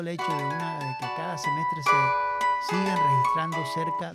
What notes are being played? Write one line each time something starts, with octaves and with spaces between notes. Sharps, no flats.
F#4 B4 D5 B5
A5
B5
G#5
A5
A5
F#4 B4 D5 A5
B5
G#4 B4 D5 D6
B5
G#4 B4 D5 A5
A5
B5
C#6
E4 G#4 D5 B5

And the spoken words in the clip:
el hecho de, de que cada semestre se sigan registrando cerca